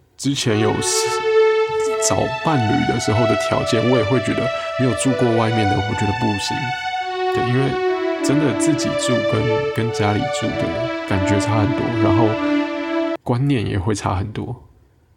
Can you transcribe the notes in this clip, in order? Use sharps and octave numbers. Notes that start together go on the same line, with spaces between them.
F#4
A4
E5
A5
F#5
E5
D5
E5
D5
B4
F#5
A5
A5
F#5
F#4
F#4
E4
D4
E4
D5
A4
F#5
D5
E4
E4
D4
E4
E4
D4
E4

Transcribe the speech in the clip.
之前有找伴侣的时候的条件，我也会觉得没有住过外面的，我觉得不行。对，因为。真的自己住跟跟家里住的感觉差很多，然后观念也会差很多。